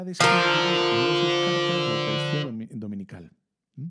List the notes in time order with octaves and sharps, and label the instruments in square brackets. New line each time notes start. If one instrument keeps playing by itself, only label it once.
[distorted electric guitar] D3 [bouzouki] F3 A#4